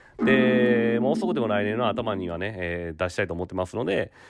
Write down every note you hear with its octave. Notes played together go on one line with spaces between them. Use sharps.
A3 A#3 C4 D#4 F#4 G#4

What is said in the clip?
で、もう遅くでも来年の頭にはね、えー、出したいと思ってますので、